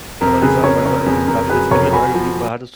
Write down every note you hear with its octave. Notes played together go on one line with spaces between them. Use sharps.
F2 A#4
C#3 G#4 B4
C#3 A#4 C#5
C#3 A#4 C#5
F2 G#4 B4
F2 A#4
F#3 G#4 B4
F1 A#4 C#5
F#4 G#5 B5
F3